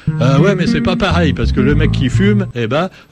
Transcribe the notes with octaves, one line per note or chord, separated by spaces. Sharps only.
D#3
F#3
A#3
F2
C2
G#3
A1
A#2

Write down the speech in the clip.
Ouais, mais c'est pas pareil parce que le mec qui fume, eh ben,